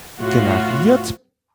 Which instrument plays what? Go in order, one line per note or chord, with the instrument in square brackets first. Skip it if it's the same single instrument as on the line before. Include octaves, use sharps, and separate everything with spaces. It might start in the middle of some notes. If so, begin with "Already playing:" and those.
[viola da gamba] A2 [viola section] F4 F#4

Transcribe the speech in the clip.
generiert.